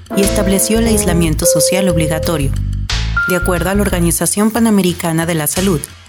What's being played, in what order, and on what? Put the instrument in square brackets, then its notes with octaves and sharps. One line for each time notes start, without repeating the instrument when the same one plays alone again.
[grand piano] A3 A#3 E4 [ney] C5
[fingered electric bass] D#1 [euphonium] G#3
[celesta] C5
F6